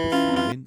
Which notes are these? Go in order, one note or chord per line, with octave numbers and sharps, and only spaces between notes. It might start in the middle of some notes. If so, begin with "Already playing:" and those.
Already playing: E3
C#4 F4
C4
F4